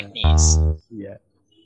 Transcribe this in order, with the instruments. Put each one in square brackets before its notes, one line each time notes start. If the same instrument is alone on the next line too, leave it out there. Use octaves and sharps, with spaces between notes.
[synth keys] D#2